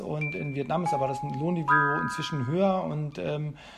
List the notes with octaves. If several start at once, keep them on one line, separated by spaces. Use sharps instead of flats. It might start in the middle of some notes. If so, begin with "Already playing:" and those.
D7
G#5
B5 D#6 F6 G6 G#6